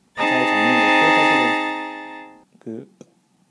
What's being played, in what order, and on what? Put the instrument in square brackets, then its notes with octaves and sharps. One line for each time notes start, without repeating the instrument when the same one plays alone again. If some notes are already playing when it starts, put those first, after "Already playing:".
[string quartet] C4 D#4 G#4 A5 A#5 A6